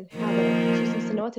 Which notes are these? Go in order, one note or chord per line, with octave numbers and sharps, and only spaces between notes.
D#3 F3 A#3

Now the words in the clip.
الحاضر أو خصوصا السنوات